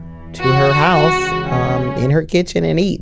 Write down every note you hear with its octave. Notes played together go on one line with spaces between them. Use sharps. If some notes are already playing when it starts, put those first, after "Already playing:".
Already playing: E2 E3
F#4
C#2 C#3 E3 F#4
C#4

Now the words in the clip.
to her house um, in her kitchen and eat.